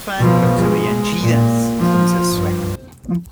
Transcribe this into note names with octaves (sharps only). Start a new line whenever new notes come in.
B2 F3
G#3
A#2
F3
G2